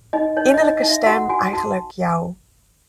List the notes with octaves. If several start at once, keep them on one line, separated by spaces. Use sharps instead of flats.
D#4 D#5
D#4 C#5
D#5
D#4
D#5
D#4
E5
F#4 F#5
F#4 G#5
F#4 A5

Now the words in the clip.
innerlijke stem eigenlijk jouw,